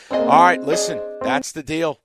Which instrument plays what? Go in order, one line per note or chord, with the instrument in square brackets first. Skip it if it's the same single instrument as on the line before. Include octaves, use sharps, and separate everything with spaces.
[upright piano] C4 [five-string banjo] D4 G#4 D#5
[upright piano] A#3
C4
[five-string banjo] D4 G#4 D#5
[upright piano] C4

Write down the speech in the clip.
All right, listen, that's the deal.